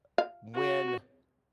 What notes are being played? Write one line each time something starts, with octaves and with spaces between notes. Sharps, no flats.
F5
F#4